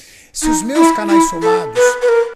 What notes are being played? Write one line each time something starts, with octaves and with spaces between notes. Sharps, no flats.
D#4
E4
E4
A4
B4
B4
A#4